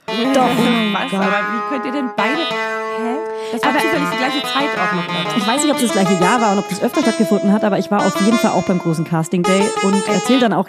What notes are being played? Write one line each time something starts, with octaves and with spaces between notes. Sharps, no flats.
A3
G#3
F3
F3
G#3
A3
B3
A3
A3
A3
F3
A3
C4
B3
A3
G#3
F3
F3
G#3
B3
D4
D4
E4
G#4
G#4
G#4
F4
E4
D4
E4
F4
G#4
A4
G#4
A4
G#4
B3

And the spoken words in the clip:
Doch. Oh mein Was? Gott. Aber wie könnt ihr denn beide? Hä? Das war Aber- zufällig die gleiche Zeit auch noch, oder was? Ich weiß nicht, ob es das gleiche Jahr war und ob das öfter stattgefunden hat, aber ich war auf jeden Fall auch beim großen Casting Day und erzähl dann auch